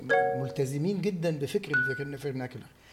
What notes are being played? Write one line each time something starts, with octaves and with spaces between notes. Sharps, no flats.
A#4 C#5 F#5 G#6
F#6